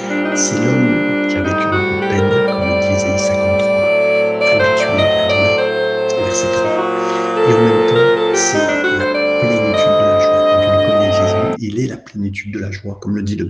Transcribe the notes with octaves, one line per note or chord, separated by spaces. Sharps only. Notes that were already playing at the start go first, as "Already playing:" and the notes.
Already playing: A#2 G3 C4
D4
D#4
D4
D4
A2 G3 C4 D#4
F#4
G4
A#4
A#4
D5
D5
D5
A2 F#3 A3 C4
D5
C5
D5
D#5
D5
C5
A#2 F#3 C4
D#4
F#4
A4
A#4
A4
G4
D2 D3 G3 C4 D#4
D4
F#4
C5
D5
D#5
A2 F#3 A3 C4